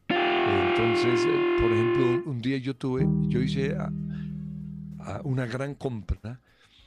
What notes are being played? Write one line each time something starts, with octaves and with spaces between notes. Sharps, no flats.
F4 G4
D2 D#3 G3